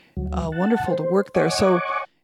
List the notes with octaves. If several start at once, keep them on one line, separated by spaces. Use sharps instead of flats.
D2 F#3
F#5 A5
C5
C#5 D#5 F#5 G#5 C#6 D6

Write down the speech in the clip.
uh, wonderful to work there. So